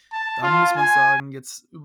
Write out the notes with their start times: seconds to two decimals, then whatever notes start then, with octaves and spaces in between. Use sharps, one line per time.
0.13 A5
0.42 F4
0.77 G#5